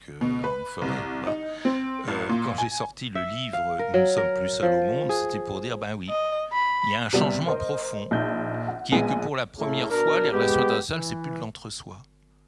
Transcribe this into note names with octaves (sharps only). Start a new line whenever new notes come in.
B2
B4
C2
D#4
C4
A1
A#2
G#5
E5
F5
A#4
F#3
A#4
F3
G#4
D#5
B5
C3 G3 B3
A#4 C5 D#5
A#1 D#4 G6
F#5
A#1 G#3 B3 G#5
A2 C#3 A3 A#3
B2 D4 A#4
G#3 B3 G4
E3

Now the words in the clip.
euh, en ferait euh, Quand j'ai sorti le livre Nous ne sommes plus seuls au monde, c'était pour dire, ben oui, il y a un changement profond qui est que pour la première fois, les relations internationales, c'est plus de l'entre-soi.